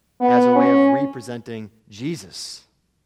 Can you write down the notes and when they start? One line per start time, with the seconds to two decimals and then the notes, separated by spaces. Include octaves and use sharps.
0.21 B3
0.56 C#4